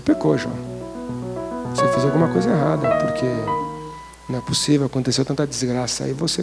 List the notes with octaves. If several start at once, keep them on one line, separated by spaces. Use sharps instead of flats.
F#3 E5
E4
B3
B2
F#3
E4
B3
B2
F#3
E4
B3
B2
F#3 C#5
E4
B3
B2
A#3
D#3
E4
D#3
E5
A#3 D#5
D#3
E4
D#3
A#3 B5
D#3